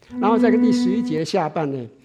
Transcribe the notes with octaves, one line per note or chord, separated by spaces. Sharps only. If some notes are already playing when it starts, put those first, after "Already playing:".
B3